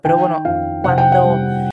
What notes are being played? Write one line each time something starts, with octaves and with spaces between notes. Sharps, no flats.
D#3 G5
F2 F5
C3 F#5
G5
F#5
G3